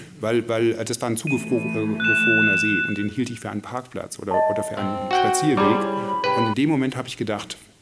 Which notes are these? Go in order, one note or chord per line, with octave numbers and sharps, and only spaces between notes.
E3 A3 D#7
F#6 E7
D#5 A5
C4
F#4 F#5 G5
G3 C#4 E4 G#4 C5 B5 D6
C#3 G4 B4